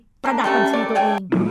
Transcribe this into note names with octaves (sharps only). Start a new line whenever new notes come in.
A#3 D4
G3 A3 C#4 E5
D5
A3 C#5 G5 G#5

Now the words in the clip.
ประดับบัญชีตัวเอง